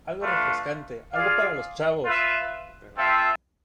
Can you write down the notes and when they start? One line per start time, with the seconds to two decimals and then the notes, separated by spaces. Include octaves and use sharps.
0.22 A3 D4 F4 B4 F5
1.13 F4 G#4 D5 F5
2.05 F4 B4 E5
2.97 C4 F4 A4 E5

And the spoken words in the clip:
algo refrescante, algo para los chavos. Pero,